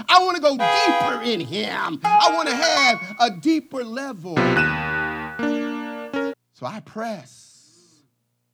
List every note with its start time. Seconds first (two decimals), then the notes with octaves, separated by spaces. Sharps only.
0.60 G#4 B4 F5 G5
2.05 G#4
2.25 A#3
2.46 A#3
2.63 F#6
2.77 C#6
4.36 B1 C3 B3 F4
4.56 D#2 F#6 D#7 E7
5.39 A#3 D4
6.13 C#4 A#4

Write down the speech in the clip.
I want to go deeper in him. I want to have a deeper level. So I press.